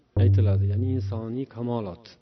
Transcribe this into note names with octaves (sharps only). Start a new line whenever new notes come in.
G2